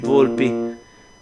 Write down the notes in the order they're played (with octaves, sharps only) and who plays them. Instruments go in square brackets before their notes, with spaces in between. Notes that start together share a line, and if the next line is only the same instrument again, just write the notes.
[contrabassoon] A#2
A#2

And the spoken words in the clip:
volpi?